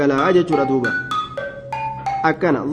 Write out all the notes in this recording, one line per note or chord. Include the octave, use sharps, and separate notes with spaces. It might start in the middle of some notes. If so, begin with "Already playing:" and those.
D#6
G5
F#6
D#6
C#5
A5
G5